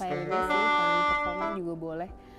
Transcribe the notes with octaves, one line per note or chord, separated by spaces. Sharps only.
D3
F#3
D4
E4